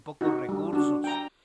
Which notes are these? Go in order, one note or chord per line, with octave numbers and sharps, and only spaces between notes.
D#4 F#4
G3
D4 F#4
G5 A#5